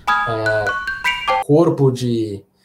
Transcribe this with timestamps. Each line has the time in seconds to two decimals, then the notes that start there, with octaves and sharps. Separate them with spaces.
0.08 G#5 B5 D#6 F6 G#6
0.46 F#6
0.67 C#6 F#6
0.87 G6
1.04 B5 G6 B6 C#7 D7 F7
1.28 C5 G5 A5 D6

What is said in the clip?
é, corpo de,